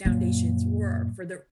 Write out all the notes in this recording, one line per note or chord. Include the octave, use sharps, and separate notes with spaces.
F#2 A#2